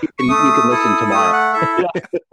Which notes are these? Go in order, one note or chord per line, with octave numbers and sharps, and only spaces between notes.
C#6
A3 D#6
E4 A4
A3 D#6
F#5
E4 A4 E5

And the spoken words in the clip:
you can you can listen tomorrow.